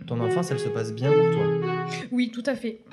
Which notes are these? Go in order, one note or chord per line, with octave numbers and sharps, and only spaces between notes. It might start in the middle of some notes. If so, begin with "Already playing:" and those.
Already playing: E3 G#3 C4
F#4
G#4
C3 E3 C4 D#4 A4
G#4
F#4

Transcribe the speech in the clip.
Ton enfance, elle se passe bien pour toi. Oui, tout à fait.